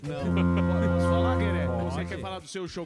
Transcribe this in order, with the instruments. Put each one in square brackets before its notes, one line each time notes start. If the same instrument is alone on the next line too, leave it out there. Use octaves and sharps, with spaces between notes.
[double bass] F2 F3